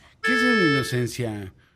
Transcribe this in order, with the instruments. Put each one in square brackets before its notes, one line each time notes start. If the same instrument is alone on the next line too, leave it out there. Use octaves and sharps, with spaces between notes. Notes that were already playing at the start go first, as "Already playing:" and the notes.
[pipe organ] A4 G#6 A6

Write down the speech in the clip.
que es de una inocencia